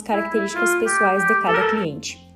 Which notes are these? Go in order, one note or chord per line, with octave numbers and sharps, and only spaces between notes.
E4
E4
F4
G4
G4
A4
A#4
A4